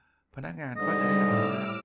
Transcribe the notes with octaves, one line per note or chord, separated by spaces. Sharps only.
G#2 D3 G3 D#5
A2 D6 E6 F6